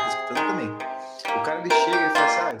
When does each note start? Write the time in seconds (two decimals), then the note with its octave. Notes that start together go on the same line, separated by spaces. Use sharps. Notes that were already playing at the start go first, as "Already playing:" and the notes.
Already playing: C3 G#4
0.35 D#3 G#3
0.80 C3
1.25 G3 A#3
1.70 C3 A#4
1.93 G4
2.15 G3 A#3 F4